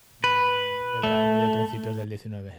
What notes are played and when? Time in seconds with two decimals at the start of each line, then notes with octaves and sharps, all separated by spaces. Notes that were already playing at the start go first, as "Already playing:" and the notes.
0.24 B4
1.03 A3